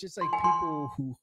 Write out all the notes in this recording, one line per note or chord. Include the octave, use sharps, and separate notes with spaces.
C6
G#5
C6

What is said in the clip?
just like people who